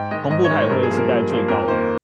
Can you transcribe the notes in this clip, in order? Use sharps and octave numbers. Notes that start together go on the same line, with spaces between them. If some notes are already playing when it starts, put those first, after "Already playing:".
Already playing: G#2 G5
D#3 G#3 D#5
G#2 D#5
C#5
D#3 G#3
C5
G2 A#4
G#4
F3 A#3
A#4
G2
F3 A#3
F2 A#4
D#3 A#3 C5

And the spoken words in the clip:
同步它也会是在最高